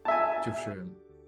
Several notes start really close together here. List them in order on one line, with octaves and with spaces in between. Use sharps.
A5 E5 G#5